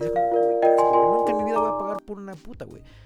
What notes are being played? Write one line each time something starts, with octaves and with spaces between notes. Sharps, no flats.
F4 A#4 D5
F5
F4 A#4 D5
F4 A#4 D5 D#5 G5
G#5 C6
F4 A#4 D5 G#5 C6
D#4 G#4 D5
D#4 G#4 D5 A#5 D6